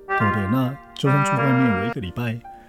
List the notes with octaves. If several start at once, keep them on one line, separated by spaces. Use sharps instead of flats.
G4
F4
G3
A#3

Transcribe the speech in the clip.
对不对？那就算住外面，我一个礼拜